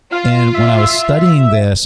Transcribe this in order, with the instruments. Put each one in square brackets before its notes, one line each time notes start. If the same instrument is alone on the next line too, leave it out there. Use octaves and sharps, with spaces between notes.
[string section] F4 [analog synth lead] F5
[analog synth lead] E5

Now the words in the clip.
and when I was studying this,